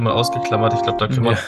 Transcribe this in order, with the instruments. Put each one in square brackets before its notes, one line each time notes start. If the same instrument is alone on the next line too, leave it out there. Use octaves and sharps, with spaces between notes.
[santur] C#4 F4
A#3
A#3 G4
A#3